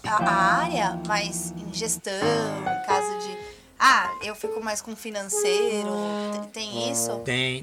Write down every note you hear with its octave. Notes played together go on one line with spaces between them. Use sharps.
D#2 E3 F3 E5 G5 D6
G#1
F#5
G#4
F6
C6
D#7
A4
G#4
G#3
A#2